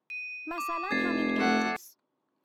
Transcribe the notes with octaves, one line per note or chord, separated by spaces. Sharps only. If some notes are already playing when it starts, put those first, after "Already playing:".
D#7
D6
F1 G#6 A6 C7
A3 F#5